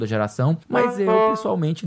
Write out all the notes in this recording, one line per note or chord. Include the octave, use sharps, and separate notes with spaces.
B3
A3